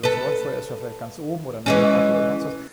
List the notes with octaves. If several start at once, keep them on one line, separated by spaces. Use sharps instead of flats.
A4 B4
E3 G#3 C#4